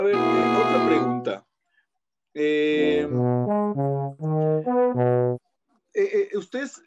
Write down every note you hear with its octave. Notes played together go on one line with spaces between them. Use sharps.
B2 A#3 E4 F#4 G#4 C7
F2
B2
G#3
C#3
D#3
B3
B2